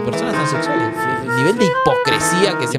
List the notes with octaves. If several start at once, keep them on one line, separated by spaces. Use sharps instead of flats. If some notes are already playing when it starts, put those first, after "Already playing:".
Already playing: G#3 A#3
E3
D#3 C5
E3 A#4
A4
F3
A4
A#4
B4
C5
B4
A4
D#3
E3 A4
D#3
A#4